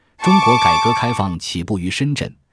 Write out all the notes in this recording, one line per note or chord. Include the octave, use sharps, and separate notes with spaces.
A5 C#6 D6